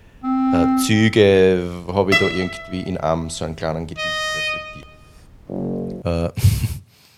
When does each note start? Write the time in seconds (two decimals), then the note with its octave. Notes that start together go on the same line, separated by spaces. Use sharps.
0.23 C4
2.12 E5
3.98 D#5
5.49 F#1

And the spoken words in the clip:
äh, Züge habe ich da irgendwie in einem so einem kleinen Gedicht reflektiert. Äh,